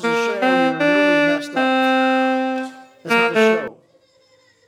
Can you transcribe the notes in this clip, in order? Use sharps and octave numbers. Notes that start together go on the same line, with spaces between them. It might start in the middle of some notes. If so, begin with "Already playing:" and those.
A#3
C4
D4
C4
A#3
A3